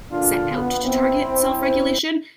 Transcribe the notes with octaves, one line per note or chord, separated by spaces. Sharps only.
A#2 D3 D4 F4
B3
C4 E4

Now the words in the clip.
set out to target self regulation.